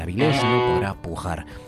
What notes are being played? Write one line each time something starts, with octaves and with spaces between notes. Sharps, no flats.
A#2
C#3
B2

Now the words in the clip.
Avilés no podrá pujar.